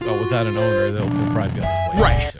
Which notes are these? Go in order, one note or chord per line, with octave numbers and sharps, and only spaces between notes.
F4 F#4
C5
B1 F2 D4
F#2 E5 G#5
D1 C2 D5 F#5